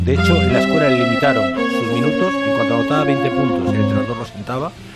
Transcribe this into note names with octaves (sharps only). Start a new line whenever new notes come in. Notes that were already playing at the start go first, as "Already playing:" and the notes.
Already playing: F2
G3 F5
C4 E5
C4
C4
A#3 C#5
C#4
C#4
C#4
F4
C4
G#2 C#5